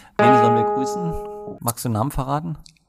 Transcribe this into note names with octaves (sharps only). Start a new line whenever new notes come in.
G#3